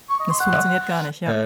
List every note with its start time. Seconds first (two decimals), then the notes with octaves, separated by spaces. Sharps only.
0.10 C#6
0.20 D#5
0.30 C6
0.40 F#5